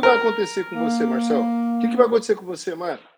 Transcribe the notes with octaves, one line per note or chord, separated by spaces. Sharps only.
A#4
A#3